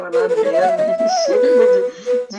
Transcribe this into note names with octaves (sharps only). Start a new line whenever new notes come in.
B4
A4
B4
A4
C#5
E5
F#5
E5
D#5
E5
E5
F#5
E5
C#5
B4
B4